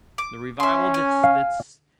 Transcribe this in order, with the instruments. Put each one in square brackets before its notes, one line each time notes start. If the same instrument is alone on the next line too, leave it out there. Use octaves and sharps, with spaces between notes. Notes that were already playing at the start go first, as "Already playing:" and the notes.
[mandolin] D6
[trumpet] C#4 [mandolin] E5 C6
[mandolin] G#5
[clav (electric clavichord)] F5